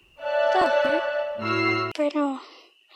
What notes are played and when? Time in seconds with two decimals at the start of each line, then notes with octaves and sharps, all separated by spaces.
0.22 C#5 D5 E5 A5 F#6
1.40 A2 E4 F#4 E6 F6 C7